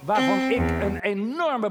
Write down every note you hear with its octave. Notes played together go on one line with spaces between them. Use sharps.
C4
E2